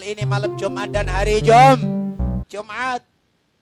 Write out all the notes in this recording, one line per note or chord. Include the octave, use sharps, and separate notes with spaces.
C3
F4
C3
F#1
D3
G3
B1